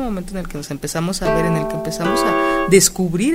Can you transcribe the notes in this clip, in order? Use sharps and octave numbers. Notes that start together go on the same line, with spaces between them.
A3 G4
E4 G4 B4 C#5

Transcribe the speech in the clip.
momento en el que nos empezamos a ver, en el que empezamos a descubrir